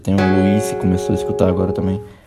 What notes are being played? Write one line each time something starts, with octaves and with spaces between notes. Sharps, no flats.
F#3 C#4 G#4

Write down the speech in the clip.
Tem um Luiz que começou a escutar agora também,